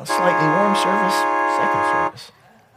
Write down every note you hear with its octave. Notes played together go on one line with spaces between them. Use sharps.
D#4 F4 G#4 C#5